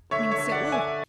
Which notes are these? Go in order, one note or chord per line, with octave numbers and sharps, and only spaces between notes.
D3 C#5 E5
C#5 E5
D3
D5 F#5
D4
E5 G#5